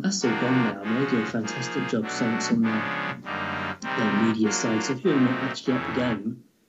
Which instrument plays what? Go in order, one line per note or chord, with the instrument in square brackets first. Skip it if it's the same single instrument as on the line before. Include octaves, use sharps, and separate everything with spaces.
[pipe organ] C3 F3 A#3 D4 F#4
F3 G#3 C#4 F#4
F3 A#3 D#4 G#4
B2 F#3 A3 D4 F#4
C#3 F3 G#3 B3 D4
F#2 D3 G3 A#3 D#4
C3 D#3 G3 C4
F#3 A#3 D4 F4
A#2 F#3 A3 C4 D#4
F2 C#3 E3 A3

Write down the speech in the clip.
That's all gone now. I mean, they do a fantastic job, Saints, on their their media side. So if you're not actually at the game,